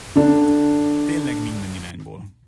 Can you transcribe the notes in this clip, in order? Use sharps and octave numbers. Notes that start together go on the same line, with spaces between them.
D3 D4